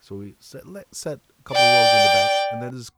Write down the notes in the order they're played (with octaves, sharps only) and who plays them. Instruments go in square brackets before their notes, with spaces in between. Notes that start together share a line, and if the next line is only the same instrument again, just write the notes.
[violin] D5 G5